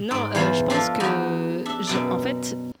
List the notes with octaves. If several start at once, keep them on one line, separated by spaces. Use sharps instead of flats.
G#2 D5
E2 E3 F4 C5 C#5 B5
F3 D4 F4 A4 F5
E2 D#4 F#4 G4 F#5 A#5
D4 E5
F#2 B2 D5